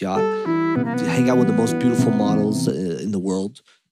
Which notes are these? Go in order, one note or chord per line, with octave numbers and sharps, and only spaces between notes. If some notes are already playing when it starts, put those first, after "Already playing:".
G3 A4
E3 E4
C3 B3
A#3
B3
E2
G3
E3
C3
E2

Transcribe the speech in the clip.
yacht, hang out with the most beautiful models uh, in the world.